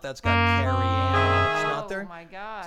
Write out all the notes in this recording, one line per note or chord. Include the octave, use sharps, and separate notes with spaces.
F#2 A#3
C4
D#3 G#4 E5